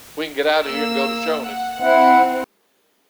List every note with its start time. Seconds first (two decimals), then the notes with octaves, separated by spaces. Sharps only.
0.64 A#3 E6
1.42 F#5
1.80 C4 E4 F#5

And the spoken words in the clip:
We can get out of here and go to Shoney's.